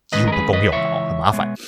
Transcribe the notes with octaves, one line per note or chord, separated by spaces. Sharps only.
D#2 D#3 G#3 C#4 B4 D#5
A#4
G#4 B4
B4 D#5
C#2 C#3 E3 C#5 E5
B2 G#3 B3